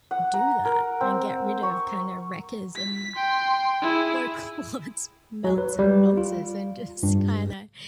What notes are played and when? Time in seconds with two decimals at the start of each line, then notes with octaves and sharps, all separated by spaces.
0.11 F#5
0.34 A#5
0.65 A#4
1.01 C4
1.63 C#6
2.76 B6
3.16 G5 C6
3.82 E4 G#4
5.44 F#3
5.58 B4
5.79 G3
6.17 F4
7.03 G2